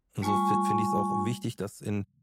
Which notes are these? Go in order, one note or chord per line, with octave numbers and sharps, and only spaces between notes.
G3 A3 F4 G#5 C#6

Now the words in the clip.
Und so fi- finde ich es auch wichtig, dass in,